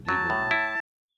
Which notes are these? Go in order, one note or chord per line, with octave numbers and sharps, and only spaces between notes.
F#3 A5
A2
E4